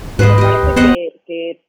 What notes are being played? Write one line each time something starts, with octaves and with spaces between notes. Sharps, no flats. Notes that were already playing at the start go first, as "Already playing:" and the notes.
G#2 B4 C5 D#5
G4 D#5
D2
B3 C5 D#5 F#5